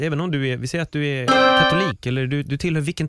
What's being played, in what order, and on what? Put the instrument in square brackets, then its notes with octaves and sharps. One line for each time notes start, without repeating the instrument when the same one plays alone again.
[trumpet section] G3 G5 [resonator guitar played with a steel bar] C4 C5 [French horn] D5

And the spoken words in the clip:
Även om du är, vi säger att du är katolik eller du, du tillhör vilken